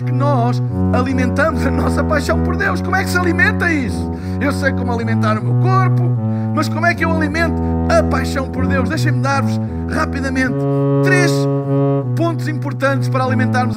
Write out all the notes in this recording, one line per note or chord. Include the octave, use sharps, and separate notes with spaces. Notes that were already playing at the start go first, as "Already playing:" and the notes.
Already playing: B2
F#2
F#2
E2
E2
F#2
E2
F#2
A2
B2
A2
F#2
E2
F#2
B2
A2
E2
C#3
C#3
B2
B2
A2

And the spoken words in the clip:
que nós alimentamos a nossa paixão por Deus. Como é que se alimenta isso? Eu sei como alimentar o meu corpo, mas como é que eu alimento a paixão por Deus? Deixem-me dar-vos rapidamente três pontos importantes para alimentarmos